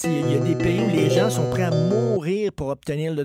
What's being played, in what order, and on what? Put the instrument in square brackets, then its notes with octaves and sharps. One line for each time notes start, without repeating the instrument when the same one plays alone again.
[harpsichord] B3 [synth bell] E4
[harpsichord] B2
B2
[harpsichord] B2 [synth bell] E4
[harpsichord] G3 [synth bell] F4
[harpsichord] B2 [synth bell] G4
[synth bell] C5
[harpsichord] B3 [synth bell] B4
[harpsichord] B2
B2
[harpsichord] B2 [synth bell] D5
[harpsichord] B2